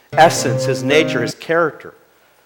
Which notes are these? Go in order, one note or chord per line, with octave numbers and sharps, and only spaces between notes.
D3
C3
A#2
C3
D#3